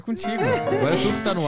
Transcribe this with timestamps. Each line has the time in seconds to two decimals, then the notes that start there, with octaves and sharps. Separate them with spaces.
0.23 A3 F5
0.38 F#5
0.45 D#3
0.53 F5
0.67 C3 C#5
0.88 C3
1.09 A3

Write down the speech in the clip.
contigo. Agora é tu que tá no